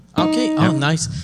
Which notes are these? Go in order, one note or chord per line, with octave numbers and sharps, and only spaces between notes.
D#4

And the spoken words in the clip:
OK, oh, nice.